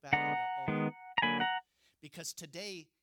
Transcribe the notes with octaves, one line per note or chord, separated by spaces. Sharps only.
D3 G#3 B3 F#5 A#5
D#3 G#3 B3
A#5
D3 F#3 A#3 G#5 B5
F#5 A#5